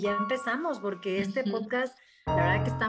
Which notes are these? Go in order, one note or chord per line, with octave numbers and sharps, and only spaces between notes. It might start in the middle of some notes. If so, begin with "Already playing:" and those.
C#6 F6
F1 D#5 A#5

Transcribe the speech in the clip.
ya empezamos, porque este podcast, la verdad que está